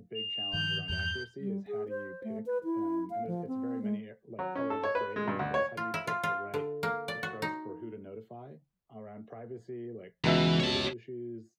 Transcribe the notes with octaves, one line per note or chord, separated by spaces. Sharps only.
F7
G2 D#3 F3 G6
E2 G2 F3 G6
G3
G#4
C5
A3
B4
E4
F5
F3
C4
G#3
F#3
C#4
A4
C#5
B4
G#3
G2
D2
C#5
F4
E4
F4
F4
D3
A#3
D5
F#4
D#4
C#2 B2 E3 E5
C#5 A5